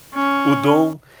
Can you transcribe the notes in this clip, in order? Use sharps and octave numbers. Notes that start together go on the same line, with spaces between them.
C#4